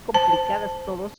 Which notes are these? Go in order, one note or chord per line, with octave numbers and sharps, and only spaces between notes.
C5 A5